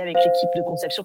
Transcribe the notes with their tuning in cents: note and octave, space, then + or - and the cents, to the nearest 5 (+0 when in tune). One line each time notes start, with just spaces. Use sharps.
C5 -10 F5 +0